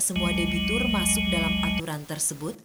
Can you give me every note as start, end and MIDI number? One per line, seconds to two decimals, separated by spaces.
0.16 1.79 32
0.16 1.79 38
0.16 1.79 54
0.16 1.79 56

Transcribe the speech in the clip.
semua debitur masuk dalam aturan tersebut